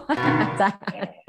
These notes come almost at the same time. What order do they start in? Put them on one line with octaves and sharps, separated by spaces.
B2 G2 D#3 D3